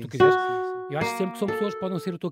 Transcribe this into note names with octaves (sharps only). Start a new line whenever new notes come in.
F#4
A#3
A4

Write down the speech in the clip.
tu quiseres, sim, sim, eu acho que sempre que são pessoas podem ser o teu